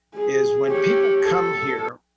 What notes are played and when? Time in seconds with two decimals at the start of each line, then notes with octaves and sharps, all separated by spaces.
0.15 G#4
0.69 G4 C#5
1.23 A4